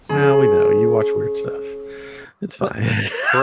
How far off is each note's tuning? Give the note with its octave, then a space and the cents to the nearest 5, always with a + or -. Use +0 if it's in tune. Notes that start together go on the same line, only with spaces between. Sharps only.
C#4 -25 G#4 +30